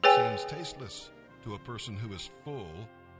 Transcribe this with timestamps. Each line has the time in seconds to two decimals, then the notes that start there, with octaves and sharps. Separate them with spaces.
0.04 G#4 B4 C#5 G5 G#5